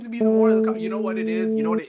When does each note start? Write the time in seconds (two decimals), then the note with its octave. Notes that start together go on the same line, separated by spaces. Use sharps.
0.21 A3
0.74 A3